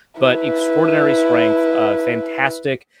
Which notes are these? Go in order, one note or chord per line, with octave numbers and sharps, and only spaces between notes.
E4 B4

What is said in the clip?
but extraordinary strength, uh, fantastic